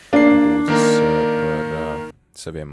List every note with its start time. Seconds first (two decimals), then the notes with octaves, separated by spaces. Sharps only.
0.13 A#3 D4 C7
0.68 D#3 A#3 A#4